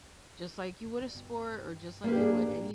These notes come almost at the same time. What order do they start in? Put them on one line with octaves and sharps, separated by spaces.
A#3 B4 G4 D4 G#4